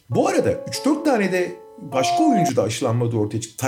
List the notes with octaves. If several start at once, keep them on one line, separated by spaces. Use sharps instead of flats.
C#4 C5 C#5
A4 A5
A#3 F4
F5